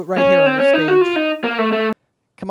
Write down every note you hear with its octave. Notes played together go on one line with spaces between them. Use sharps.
C#4
C4
C#4
D#4
F#4
F4
D#4
A#3
A3
A3